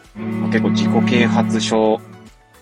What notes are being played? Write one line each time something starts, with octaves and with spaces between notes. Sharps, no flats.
A2 F#3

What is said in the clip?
まあ、結構自己啓発書